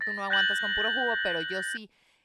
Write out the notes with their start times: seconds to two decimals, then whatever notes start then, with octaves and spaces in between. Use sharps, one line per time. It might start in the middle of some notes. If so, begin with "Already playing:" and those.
0.01 A6 A#6
0.30 F#6 G6 A#6 F#7